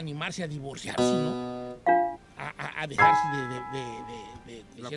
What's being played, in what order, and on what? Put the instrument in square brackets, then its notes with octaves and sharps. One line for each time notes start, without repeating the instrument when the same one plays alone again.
[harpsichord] B2
[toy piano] D4 F4 F5
[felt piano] G#5 B5 E6 G#6 C7